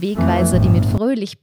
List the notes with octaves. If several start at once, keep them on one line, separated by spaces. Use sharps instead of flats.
F2 E3 A3
G1 A2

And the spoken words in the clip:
Wegweiser, die mit fröhlich